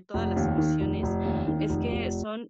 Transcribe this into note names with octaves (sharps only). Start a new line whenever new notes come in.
F1
D#2
D#3
F1
F1
D#2
D#3
F1
F1